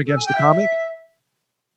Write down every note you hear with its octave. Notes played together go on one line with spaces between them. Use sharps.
A4
G#5
G5
E5